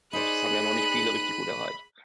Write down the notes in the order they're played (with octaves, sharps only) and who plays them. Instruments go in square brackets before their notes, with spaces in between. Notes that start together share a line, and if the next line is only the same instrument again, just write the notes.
[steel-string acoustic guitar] D#4 C5 D5 [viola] G#4 [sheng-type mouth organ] B5 [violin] F#6 D#7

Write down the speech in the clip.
Das haben ja noch nicht viele richtig gut erreicht.